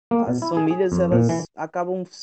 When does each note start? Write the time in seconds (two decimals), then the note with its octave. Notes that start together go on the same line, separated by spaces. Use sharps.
0.11 A#3
0.27 B2
0.42 E4
0.57 G#4
0.71 G#4
0.92 F2
1.12 A#2
1.29 E3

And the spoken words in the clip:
as famílias elas acabam